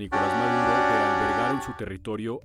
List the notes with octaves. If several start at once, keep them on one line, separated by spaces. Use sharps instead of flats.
C#4 D4 F#4 G4 D5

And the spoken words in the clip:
Nicolás Maduro de albergar en su territorio